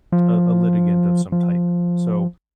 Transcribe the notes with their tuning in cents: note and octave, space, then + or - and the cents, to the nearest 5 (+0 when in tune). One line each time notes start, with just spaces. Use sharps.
F3 +5
F3 +0